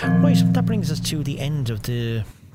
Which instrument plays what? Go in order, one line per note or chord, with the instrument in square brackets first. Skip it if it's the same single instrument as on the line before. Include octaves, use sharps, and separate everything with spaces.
[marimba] A#2 D#3 F3 C4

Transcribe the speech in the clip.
Right, that brings us to the end of the